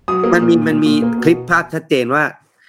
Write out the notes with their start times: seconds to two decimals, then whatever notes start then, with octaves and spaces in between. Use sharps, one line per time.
0.08 F#3 D#6
0.24 A#3
0.39 A#2
0.55 A#2
0.71 A#2
0.86 A#2
1.02 A#3
1.18 B2